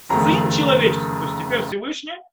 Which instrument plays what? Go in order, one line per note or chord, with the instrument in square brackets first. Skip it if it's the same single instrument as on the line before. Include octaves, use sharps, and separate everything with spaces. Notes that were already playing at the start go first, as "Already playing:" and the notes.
[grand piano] F#1 F2 D#3 A3 A#5